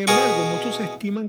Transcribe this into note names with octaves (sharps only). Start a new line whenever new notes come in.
B2 B3 G#4 A#4 C#6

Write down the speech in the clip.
embargo, muchos se estiman